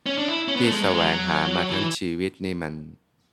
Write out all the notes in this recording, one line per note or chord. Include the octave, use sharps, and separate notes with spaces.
C#4
D4
E4
C#4
B3
A3
G#3
F#3
G#3
F#3
E3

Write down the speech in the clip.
ที่แสวงหามาทั้งชีวิตนี่มัน